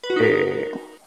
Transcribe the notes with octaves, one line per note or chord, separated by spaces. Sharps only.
B4
F#4
D#4
A#4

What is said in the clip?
eh,